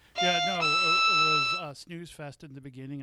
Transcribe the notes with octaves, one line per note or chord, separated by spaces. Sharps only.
F5
E6